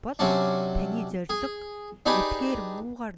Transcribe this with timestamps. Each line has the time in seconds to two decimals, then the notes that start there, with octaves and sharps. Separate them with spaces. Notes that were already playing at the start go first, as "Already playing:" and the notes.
0.19 C3 F#3 C#4 D4
1.29 G#4
2.06 D4 D#4 G4 G#4 B4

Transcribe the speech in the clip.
бол таны зорилго эдгээр муугаар